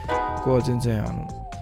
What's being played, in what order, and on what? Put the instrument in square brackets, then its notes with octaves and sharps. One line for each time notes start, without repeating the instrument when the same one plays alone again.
[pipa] B2 G#3 B3 D#4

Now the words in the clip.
ここは全然あの